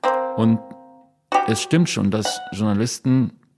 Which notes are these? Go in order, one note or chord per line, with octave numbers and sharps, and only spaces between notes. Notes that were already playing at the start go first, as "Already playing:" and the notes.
A#3 C4
F#4 G4
F#5